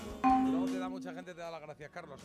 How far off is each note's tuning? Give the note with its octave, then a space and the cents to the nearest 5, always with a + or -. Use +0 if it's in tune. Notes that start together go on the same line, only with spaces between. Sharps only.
C4 +0 G5 -25